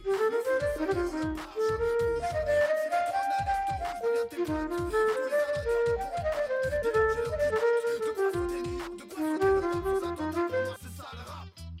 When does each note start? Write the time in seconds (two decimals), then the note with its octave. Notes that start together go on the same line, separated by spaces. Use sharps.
0.05 G4
0.18 A4
0.31 A#4
0.44 C5
0.61 D5
0.78 D#4
0.87 G4
0.95 F4
1.11 D#4
1.56 A4
1.78 A#4
2.21 F5
2.34 D#5
2.45 D5
2.68 D#5
2.90 F5
3.13 G5
3.46 G5
3.80 F5
4.02 A#4
4.37 F4
4.47 D#4
4.69 F4
4.91 A4
5.14 C5
5.31 D5
5.47 D5
5.64 A#4
5.98 G5
6.11 F5
6.23 D#5
6.36 D5
6.48 C5
6.71 D5
6.83 A#4
6.93 A4
7.15 A#4
7.31 D#5
7.38 D5
7.51 A4
7.60 A#4
7.82 A#4
7.99 A4
8.16 G4
8.32 F4
9.17 D#4
9.39 G4
9.62 F4
9.83 G4
10.01 F4
10.17 D#4
10.34 F4
10.51 C5